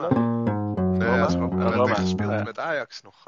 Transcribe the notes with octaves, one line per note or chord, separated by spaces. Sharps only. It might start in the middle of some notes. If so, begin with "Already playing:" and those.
C3
A#2
G#2
F#2
F#2
F2
F#2
G#2
F#2
G#2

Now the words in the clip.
Roma. Of Nee, Roma? Roma. Echt gespeeld met Ajax nog.